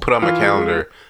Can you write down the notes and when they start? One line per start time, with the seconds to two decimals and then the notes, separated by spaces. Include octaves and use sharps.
0.22 E3 F4
0.40 G#3
0.57 G#3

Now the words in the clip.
put on my calendar